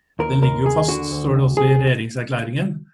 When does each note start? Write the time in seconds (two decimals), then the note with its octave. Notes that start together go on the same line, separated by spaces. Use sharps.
0.19 D#2 A#4
0.42 D#2 A#4
0.65 D#2 G#4
0.88 D3 F#4
1.11 D2
1.35 D2
1.57 D2 G#4